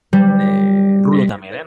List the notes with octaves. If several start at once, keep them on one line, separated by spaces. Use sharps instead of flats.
G3